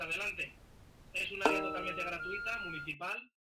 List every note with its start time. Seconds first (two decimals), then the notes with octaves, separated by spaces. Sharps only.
1.45 D#3 G3 E6
2.19 F6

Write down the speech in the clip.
adelante. Es un área totalmente gratuita, municipal,